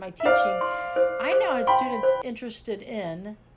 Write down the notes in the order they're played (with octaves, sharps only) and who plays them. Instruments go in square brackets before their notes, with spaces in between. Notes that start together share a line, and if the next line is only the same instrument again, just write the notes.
[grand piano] E5
[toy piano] C5 [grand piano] D5 F5
[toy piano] C6
C5
C5
[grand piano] G5 B5 [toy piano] C6
[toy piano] C5